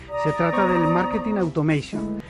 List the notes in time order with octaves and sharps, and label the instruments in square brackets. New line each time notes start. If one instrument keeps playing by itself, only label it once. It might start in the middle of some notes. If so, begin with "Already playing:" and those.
[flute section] D5 A#5 D#6
[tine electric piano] B3 C5 C#6
G#3 A3 E4